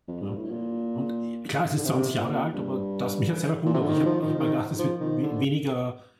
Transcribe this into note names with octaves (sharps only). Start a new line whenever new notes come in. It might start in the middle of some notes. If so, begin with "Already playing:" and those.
F2
G2
A2
A#2
D3
C3
A#2
G2
A#2
C3
D3
D#3
F3
D#3
D#3
F3
D#3
D3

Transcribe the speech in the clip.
Ja. Und klar, es ist 20 Jahre alt, aber das mich hat selber gewundert. Ich habe ich hab mir gedacht, es wird we- weniger